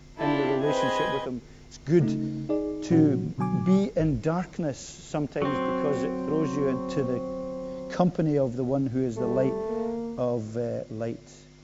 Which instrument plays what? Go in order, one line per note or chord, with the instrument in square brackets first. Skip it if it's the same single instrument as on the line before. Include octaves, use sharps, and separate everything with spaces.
[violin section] D4 E4 F4 G4 A4
C4 G#4 B4 D#5 G#6
[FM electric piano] C#3 A3 D#4
D#4 G#4 D5
A#2 F3 C#4 F#4
B2 D3 F#3 G#5 D6
G#1
[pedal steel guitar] F#3 C4
[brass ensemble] G3 [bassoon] A3
[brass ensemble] A#3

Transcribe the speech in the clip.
in your relationship with him. It's good to be in darkness sometimes because it throws you into the company of the one who is the light of uh, light,